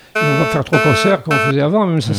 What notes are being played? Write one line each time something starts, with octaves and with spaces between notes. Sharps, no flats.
A3
A3
A3